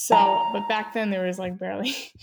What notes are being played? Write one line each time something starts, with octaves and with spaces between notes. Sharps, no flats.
A#5